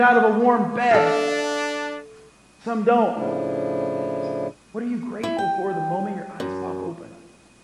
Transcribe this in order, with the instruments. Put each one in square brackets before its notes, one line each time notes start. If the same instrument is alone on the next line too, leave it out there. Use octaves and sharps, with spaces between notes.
[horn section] D4 [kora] A4 F5
[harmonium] A2 C#3 F3 D4 E4
[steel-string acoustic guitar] E4
G5
F#2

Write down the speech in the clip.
out of a warm bed. Some don't. What are you grateful for the moment your eyes pop open?